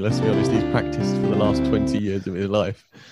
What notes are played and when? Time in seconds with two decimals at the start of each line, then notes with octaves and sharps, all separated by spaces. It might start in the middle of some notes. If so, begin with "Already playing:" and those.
0.10 C3 F3 A#3 D4
0.23 A4
0.33 E4 G4
0.49 E4
0.54 D2 D4 F4
1.00 C3 G3
1.23 G4
1.33 F4
1.44 D2 C4 E4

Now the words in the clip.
Let's be honest. He's practiced for the last 20 years of his life.